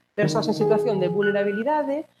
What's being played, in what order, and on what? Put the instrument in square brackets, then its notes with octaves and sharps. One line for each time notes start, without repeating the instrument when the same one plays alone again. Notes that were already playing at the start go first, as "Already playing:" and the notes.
[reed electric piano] D#3
G#4
F#6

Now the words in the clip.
persoas en situación de vulnerabilidade,